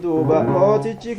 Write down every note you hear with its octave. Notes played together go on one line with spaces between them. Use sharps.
C3
C#3
F#3
A#2
C#3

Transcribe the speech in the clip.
دوبا موتيك